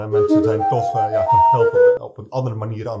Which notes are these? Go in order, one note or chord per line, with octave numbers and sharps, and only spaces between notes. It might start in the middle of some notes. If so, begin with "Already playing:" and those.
G#4
D#4
A4
G5
F5
G5
E5
A#5
A#4
B4